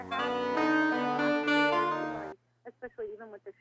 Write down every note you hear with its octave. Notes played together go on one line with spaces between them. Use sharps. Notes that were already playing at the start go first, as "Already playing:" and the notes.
Already playing: F#2
A#3
D3 B3
D3 D#4
D3 B3
D4
D3
D4
A#3 F4
D#4
D#2